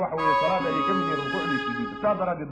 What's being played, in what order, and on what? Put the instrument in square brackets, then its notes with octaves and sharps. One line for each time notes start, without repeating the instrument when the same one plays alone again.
[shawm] C#5 [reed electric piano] B5 D#6
[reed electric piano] C#4 [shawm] G#4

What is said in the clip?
waxa weeye salaada ayay ka mid yihiin rukuucda iyo sujuudda. Saas daraaddeed